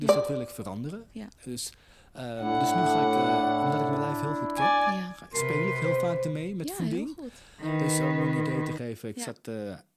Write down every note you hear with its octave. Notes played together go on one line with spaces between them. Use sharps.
D5
A2 D4 E4 F#5
D5 G#5
C3 A#4 B4 C6
C5
D#3 B4